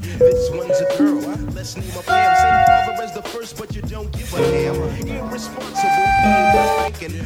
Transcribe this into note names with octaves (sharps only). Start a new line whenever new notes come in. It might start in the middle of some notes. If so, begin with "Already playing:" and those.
B4
C#5
D4
F#4 F5
F2 C#3 A#4
D2
G5
G#3 D#5
A4 D5